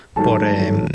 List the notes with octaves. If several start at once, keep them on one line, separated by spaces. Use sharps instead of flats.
G#1 G#2 F#3 A3 A4 A5
G#1 G#2 F#3 A3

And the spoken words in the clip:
por, eh,